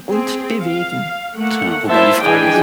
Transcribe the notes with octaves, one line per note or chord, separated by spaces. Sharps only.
C4 G#4
F5
A3 A#3 F#5
A#3 E4 F#4 C5 E5 A5
E3 D4 G#4 D#5 G5 G#5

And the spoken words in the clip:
und bewegen. Tja, wobei die Frage also